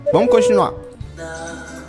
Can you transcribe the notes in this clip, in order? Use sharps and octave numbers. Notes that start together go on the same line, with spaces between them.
D5
B4
D5
B4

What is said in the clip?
Vamos continuar.